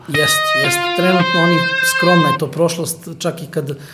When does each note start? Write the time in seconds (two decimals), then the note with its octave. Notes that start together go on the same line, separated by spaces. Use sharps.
0.15 D#5
0.64 F4
1.19 C5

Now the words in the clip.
Jest, jest. Trenutno oni, skromna je to prošlost, čak i kad